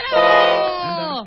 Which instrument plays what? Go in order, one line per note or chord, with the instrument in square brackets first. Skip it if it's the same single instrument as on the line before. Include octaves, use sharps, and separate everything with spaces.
[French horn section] A2 F3 B4 D#5